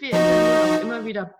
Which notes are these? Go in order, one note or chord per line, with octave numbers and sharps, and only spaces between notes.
F3 D#4 F#4 D#5